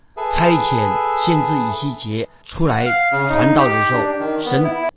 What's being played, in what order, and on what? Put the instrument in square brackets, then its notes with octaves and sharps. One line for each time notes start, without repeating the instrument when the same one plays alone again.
[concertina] G#4 A4 B4 E5
[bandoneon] F#5
F5
C#3
D#4
G4
D4
D#3
B3
E4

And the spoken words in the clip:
差遣先知以西结出来传道的时候，神